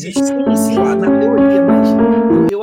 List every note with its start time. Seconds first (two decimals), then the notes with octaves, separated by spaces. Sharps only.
0.16 C#4
0.46 A3
0.77 G4
1.07 C#4
1.38 C#4
1.68 A3
1.99 A#3
2.30 E3